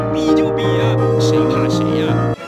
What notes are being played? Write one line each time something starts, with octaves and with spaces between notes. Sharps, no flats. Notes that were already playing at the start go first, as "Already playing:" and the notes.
Already playing: A#1 D#4 G4
A#2
A#3 D#4 G4
A#1
A#4
A#1 G4 C5
A#2
A#3 D#4 G4
A#1
A#1 D#4
C4
A#2 D#4
F3
A#3
A#1 F4
D#4